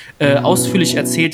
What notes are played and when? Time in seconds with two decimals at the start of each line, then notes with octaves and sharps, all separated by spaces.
0.24 B2
0.46 F#3 C#4 E4 B4
0.67 B2
0.90 F#3 C#4 E4 B4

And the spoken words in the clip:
äh, ausführlich erzählt.